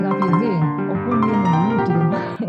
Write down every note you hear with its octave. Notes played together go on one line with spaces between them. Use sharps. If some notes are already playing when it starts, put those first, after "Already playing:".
Already playing: D3 G3
C4 C6
C6
D3
C6
A#3
D3
G3
G2
C3 D6
C6
A#3
A#5
D4 A#5
G5
C3
A#4
A#2 G4
G4
F3
G4
A#3 D5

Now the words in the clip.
HPV, ou com um mioma no útero,